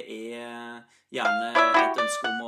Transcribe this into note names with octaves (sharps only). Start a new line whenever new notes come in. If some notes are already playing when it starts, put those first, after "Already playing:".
F5
E4 C#5 D5 E5
E4 F#4 G4
D5
F#5